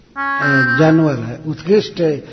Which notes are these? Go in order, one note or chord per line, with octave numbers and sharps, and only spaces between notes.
C#4
C4
C4
C#4